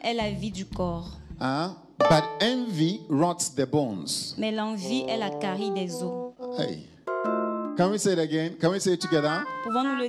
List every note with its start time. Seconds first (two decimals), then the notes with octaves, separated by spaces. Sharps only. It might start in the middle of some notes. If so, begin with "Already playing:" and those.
0.21 C#2
0.52 A#1
0.72 F#1
1.06 D2
1.30 E3
2.00 A4 D5
4.82 C3
5.21 D3
5.59 G4
5.89 B3
6.39 B3
7.07 F#4 A#4 C5 E5 C6 F6
7.24 A3 E4 F4 D#5 C6 E6
7.65 D4
9.01 F#4
9.28 D4
9.44 C5
9.69 E6
9.83 C#4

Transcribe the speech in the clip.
est la vie du corps, uh, but envy rots the bones. mais l'envie est la carie des os. Hey. Can we say it again? Can we say it together? Pouvons-nous le